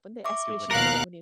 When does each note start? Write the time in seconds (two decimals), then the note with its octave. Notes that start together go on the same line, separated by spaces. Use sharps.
0.24 E5 C#6 D6
0.71 D#2 B2 A#4 F5 F#6 A#6 C#7 D7